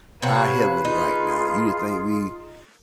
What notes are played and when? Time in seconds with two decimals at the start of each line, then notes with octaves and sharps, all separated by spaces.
0.22 C3 F#4 B4 C#5 F5
0.85 D#4 F4 G#4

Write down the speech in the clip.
high heaven right now. You would think we